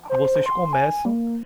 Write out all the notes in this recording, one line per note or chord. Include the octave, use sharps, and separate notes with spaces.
C5
C6
G#5
A#3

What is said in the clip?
vocês começam